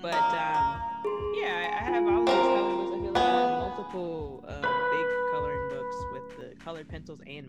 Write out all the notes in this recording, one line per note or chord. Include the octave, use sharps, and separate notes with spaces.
A#3
A#3
G#4 C6
G#5
F4
C4 A#4 A#5
B3 G#4
B4 B5